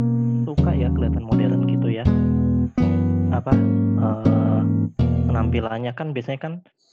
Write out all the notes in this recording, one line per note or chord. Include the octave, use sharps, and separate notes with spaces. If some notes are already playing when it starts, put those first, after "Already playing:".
Already playing: B2 A#3 C#4
D#2 C#3 F#3
B2 F#3 C#4
E2 B2 G#3 B3
F#2 E3 B3
G#2 F#3 A#3 C#4
G#2 E3 A#3 C#4
E2 B2 A#3